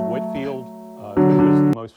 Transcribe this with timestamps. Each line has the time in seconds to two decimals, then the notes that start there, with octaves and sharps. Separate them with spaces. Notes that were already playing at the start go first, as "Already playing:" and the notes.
Already playing: F#3 A3
1.17 D3 F#3
1.39 D3